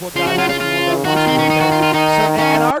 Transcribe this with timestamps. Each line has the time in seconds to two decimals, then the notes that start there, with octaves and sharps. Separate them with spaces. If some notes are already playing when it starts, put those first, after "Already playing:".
0.16 C#3 F4
0.27 F#4
0.39 F4
0.49 F4
0.60 F4
1.05 D#3 F#4
1.16 F4
1.27 C4
1.38 C#4
1.50 D#4
1.61 F#4
1.72 F4
1.83 F4
1.94 D#3 D#4
2.38 D#3 C#4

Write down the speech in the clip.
what God has for you and what God wants for you, okay? So at, at our